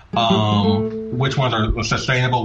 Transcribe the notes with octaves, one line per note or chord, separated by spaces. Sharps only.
G#3
G3
G#3
G#3
A3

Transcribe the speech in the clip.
Um, which ones are sustainable?